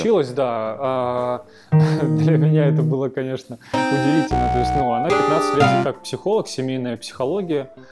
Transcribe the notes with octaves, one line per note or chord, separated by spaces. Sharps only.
D#3
C4 D#4 G5
B1 F#5
D4 G4 G#4 D#6
C3 G3 F4 F5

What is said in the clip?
училась, да. А, для меня это было, конечно, удивительно. То есть, ну, она 15 лет как психолог, семейная психология,